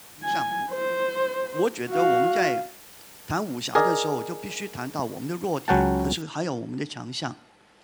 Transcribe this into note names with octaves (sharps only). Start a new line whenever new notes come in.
G#5
C5
F#4 F5
G#4 A#4 D5 D#5
C#2 F#3 C#4 F#5 G5 A5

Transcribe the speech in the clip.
项目。我觉得我们在。谈武侠的时候，就必须谈到我们的弱点，可是还有我们的强项。